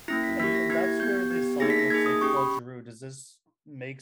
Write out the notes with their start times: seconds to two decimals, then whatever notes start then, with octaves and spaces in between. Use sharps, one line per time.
0.08 A#3 C#4 E4 A#6
0.24 B6
0.40 A#3 E4 G4 B6
0.55 A#6
0.69 A#3 E4 G4 G#6
0.84 G#6
0.99 B3 G4 G6
1.30 B3 G4
1.60 A#3 D#4 G#4 A#6
1.70 B6
1.79 A#6
1.90 A#3 D#4 G#4 G#6
2.06 D#6
2.21 C#4 G4 C#6
2.37 B5